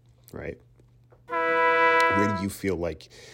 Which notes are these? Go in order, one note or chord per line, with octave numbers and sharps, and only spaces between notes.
E4 B4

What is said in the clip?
right where do you feel like